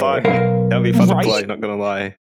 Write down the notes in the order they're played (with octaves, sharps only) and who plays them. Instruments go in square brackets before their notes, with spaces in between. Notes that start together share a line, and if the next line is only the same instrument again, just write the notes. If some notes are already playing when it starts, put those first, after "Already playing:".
[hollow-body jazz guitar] B1 A#4 F5